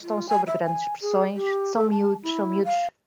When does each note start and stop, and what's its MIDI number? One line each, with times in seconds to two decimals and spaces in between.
0.02 0.26 65
0.28 0.41 80
0.47 0.58 76
0.64 0.94 80
1.01 1.22 68
1.35 1.74 67
1.76 1.86 69
1.91 2.14 81
2.23 2.63 64
2.64 2.85 77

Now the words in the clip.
estão sobre grandes pressões, são miúdos, são miúdos